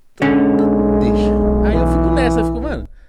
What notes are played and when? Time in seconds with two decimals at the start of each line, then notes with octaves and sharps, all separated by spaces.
0.22 B1 D3 G#3 C#4
1.73 E3